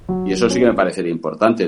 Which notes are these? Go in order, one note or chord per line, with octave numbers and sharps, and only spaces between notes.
F#3
F#3
C#4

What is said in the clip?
Y eso sí que me parecería importante.